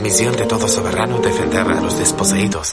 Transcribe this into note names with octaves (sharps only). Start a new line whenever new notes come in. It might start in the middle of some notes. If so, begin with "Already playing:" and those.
Already playing: F#3
A3 A#4 D5
C5
A#2 A#4 D5
A#2 A4 C5
F#3
A3 G4 A#4
A#2 D#4 G4
F#2 D#4 G4
D#3
G3